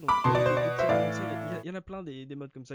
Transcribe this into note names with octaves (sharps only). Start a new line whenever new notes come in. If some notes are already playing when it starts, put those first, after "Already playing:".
B5 D6
B2 A5 C6
D5
C5
D5
C5 E5
A2 E3 D5 F5